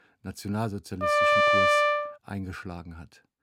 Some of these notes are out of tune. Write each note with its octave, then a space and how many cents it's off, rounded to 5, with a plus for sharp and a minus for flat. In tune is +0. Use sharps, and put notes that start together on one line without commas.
D5 +10